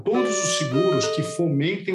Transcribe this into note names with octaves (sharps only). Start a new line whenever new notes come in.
F#4 D5
G4 D#5
G#4
A4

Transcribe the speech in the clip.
todos os seguros que fomentem